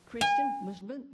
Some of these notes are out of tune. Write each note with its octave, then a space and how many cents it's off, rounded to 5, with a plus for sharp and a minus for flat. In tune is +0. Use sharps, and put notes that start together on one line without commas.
G#5 -35